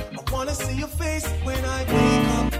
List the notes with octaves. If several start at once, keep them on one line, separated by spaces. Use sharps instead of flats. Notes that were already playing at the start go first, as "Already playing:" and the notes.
A2 D3 B3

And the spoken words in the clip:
I wanna see your face when I wake up.